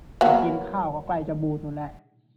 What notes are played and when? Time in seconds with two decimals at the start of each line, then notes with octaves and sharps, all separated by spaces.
0.21 F#3 A#3 B3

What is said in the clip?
จะกินข้าวก็ใกล้จะบูดนู่นแหละ